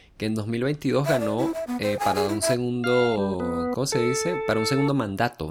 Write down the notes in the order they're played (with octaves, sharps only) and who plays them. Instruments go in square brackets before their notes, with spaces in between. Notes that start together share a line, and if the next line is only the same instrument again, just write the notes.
[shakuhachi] E5
D5
E4
E5
B3
C5
G#5
G#4
E4
E5
[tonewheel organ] F5
G3
B3
A4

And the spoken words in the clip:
que en 2022 ganó para un segundo, ¿cómo se dice? Para un segundo mandato.